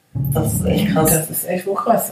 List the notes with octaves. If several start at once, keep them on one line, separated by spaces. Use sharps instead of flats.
D1 A#1 C#3 C#4
D#2 A2
G#1 E2 D3 F#3
E3 G#3 D4
F3 G3 C#4
B1 B2 G#3 D4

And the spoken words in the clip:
Das ist echt krass. Das ist echt wohl krass.